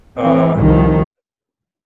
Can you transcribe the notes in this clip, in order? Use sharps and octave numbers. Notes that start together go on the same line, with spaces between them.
E3 C4
C2 D#3 F3